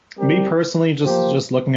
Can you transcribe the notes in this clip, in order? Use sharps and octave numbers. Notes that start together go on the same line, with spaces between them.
G3 C4 G4 A#4
F3 A#3 G4 C5